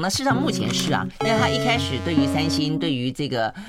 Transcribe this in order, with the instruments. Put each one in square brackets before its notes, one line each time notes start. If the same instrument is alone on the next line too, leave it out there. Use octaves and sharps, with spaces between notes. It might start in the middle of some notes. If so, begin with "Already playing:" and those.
[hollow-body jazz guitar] C3 F#3
[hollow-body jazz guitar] C#3 G#5 [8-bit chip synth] A4 E5
[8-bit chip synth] F#2
[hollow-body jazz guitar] C#4 D5 D#5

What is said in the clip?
那事实上目前是啊，因为他一开始对于三星、对于这个